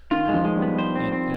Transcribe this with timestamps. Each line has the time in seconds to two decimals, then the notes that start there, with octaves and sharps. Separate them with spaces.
0.11 D#3 F4
0.29 G#3
0.34 F3
0.45 G#3
0.56 G3
0.62 B3
0.79 C5
0.96 C4
1.12 C4